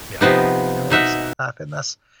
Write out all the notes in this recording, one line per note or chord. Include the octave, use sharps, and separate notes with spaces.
C3 F3 B3 D#4
B2 D#4 E5 F#5